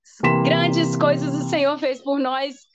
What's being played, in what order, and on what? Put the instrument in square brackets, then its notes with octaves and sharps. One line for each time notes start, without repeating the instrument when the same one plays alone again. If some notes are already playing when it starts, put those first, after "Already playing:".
[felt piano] C3 E3 A#3 C6 B6 E7